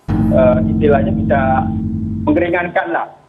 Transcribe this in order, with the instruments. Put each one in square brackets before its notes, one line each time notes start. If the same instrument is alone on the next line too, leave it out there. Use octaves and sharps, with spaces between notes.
[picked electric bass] G1 F2 A2 D#3